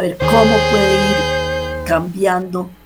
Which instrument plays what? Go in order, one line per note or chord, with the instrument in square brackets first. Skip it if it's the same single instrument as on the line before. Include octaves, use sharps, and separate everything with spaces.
[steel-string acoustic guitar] D#2 D#3 C#5 [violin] G#4 G6 [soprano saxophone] C5